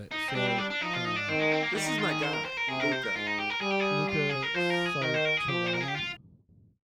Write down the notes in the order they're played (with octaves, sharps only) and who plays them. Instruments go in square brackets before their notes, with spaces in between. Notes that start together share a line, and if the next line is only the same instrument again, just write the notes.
[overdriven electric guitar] D#4
C4
[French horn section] G3 [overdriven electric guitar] D4
[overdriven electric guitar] C4
D4
D4
[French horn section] F3 [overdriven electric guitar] D#4
[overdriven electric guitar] F4
D#4
D4
[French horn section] D#3 [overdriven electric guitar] C4
[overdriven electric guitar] G#3
C4
A#3
[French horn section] D#3 [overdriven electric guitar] G3
[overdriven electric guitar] D#4
F4
G#4
C5
A#4
C5
A#4
[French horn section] C3 [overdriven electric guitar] G#4
[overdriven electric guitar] A#4
C5
A#4
[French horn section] G#2 [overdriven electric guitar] F4
[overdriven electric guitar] D#4
G4
A#4
[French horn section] G3 [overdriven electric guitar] G#4
[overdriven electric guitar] G4
G#4
F4
G#4
A#4
[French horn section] F3 [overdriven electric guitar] C5
[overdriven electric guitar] A#4
G#4
[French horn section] D#3 [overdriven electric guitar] A#4
[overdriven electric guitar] C5
A#4
G#4
[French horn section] F3 [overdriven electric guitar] G4
[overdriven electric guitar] C5
A#4
G#4
G4
F4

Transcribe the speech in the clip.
it. So, uh This is my guy, Luca. Luca Sartorana